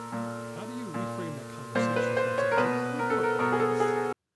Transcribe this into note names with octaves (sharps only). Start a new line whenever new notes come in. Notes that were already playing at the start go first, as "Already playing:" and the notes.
Already playing: A#2 A4 A#4
A#2
A#2
A#2 C5
B4
C5
C#5
A#4
B2 B4
A#4
A4
A#4
B2 A#4
G#4
A4
G#4